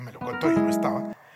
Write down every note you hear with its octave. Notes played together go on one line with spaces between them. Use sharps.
B3
A#4
E4
G#3